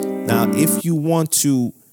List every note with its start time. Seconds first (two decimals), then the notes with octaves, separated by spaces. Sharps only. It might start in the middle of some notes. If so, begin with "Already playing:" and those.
Already playing: G3 C4 D#4 G4
0.29 A2 G3 D4